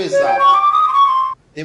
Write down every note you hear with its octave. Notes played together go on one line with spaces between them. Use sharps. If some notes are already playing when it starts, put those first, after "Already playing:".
C#5
G5
C#6
D6
D6
D#6
D6
C6
C#6
C6